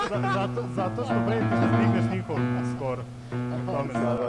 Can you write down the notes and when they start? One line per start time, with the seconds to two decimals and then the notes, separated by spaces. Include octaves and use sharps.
0.14 B2
0.78 A2
1.10 A#2
1.41 A2
1.51 A#2
1.62 A2
1.73 A#2
2.36 B2
3.32 B2
3.95 A#2